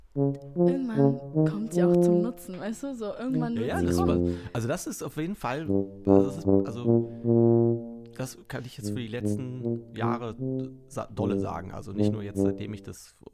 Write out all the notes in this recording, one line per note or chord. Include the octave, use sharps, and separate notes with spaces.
C#3
F3
C#3
D#3
F3
D#3
F2
G2
G2
G2
A#2
A#2
G#2
G#2
A#2
A#2
C3
G2
G#2
G2